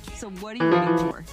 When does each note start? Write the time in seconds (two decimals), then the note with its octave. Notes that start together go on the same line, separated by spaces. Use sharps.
0.60 E3
0.72 F3
0.87 E3